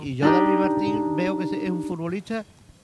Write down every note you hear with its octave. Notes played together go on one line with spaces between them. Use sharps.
D4 D#4 G4